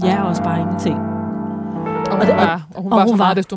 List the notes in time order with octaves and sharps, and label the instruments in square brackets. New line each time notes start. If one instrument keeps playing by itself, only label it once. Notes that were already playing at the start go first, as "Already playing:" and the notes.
Already playing: [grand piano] G2 E3 A3 F5 G5
G2 F5
E3 A3
G2
E3 A3
A4
A#4
C#5
D5
G2 E5